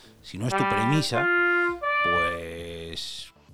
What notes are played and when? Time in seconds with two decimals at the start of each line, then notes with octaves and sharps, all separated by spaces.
0.52 G3
1.14 F4
1.83 D5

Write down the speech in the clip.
si no es tu premisa, pues